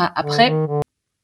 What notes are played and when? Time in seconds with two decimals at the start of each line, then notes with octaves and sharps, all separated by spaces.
0.21 D3
0.44 D#3
0.67 D3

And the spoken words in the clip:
Après,